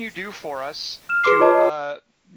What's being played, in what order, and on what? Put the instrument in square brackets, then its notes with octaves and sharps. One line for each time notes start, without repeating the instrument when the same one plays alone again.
[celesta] F6 E7
G#4 B4 C6 D6 C7
F4 C#5 D#5 A5 D6